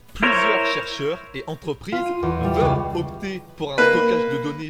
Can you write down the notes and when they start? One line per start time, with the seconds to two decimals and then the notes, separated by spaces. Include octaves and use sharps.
0.23 E4 A#4 C5 C#5
1.92 F4
2.06 D#7
2.23 E2
2.44 G3
2.60 C#2
3.78 A#3 B4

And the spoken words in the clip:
Plusieurs chercheurs et entreprises veulent opter pour un stockage de données